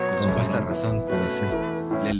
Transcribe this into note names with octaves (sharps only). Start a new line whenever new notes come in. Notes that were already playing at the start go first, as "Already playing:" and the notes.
Already playing: B2 F#3 B3 C#5
F#2 C#3 A3
E3 B3 E4
B2 A3 C#4 F#4 B4
E2 E3 A3 E4
A2 E3 C#4 E4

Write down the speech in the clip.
Con, Con su justa balón. razón, pero sí. El